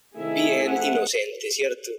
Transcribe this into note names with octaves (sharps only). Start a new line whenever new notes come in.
C3 D#3 A3 E4 G#4 E5
F2 C5 F#5